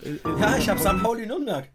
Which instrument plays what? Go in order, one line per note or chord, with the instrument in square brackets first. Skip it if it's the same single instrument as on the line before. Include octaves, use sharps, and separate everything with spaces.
[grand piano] D1 F3 A#4 [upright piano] D6
[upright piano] A1 F#2
[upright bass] G3 A#3
[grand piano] B4 B6
[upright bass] F#3 C#4 [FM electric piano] E6